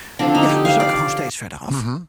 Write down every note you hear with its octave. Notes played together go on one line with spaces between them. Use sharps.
D3 F3 C4 D4
D#4
G4
F5
D5